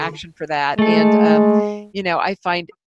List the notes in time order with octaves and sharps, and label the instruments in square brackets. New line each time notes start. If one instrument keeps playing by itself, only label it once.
[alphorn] G#3 [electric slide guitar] A3 A4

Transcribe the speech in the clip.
action for that. And, um, you know, I find